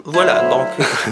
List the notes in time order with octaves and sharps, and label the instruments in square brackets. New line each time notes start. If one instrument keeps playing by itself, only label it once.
[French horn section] D2 F#3 [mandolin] E4 F5 C6 [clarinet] E5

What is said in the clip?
Voilà, donc